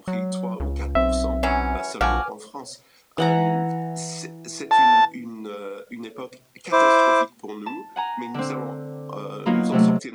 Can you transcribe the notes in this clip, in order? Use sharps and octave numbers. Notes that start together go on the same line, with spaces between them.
F#3
C#2
B1 C4 E5
E3 F#3 C#4
A#1 F3 F#4 G#5 D6 F6
E3 F#5 A#5
A5
E4 C5 D6
A5
F#5 G#5 A#5
D3 C4
F#3 A#3 B3 D#4 F4 F#4
C3 F#3 A3